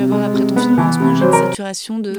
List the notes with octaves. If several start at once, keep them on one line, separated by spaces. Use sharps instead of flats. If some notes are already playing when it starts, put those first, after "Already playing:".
Already playing: C3
G#3
C3
B3
E3
C3
F#3 C5
A#4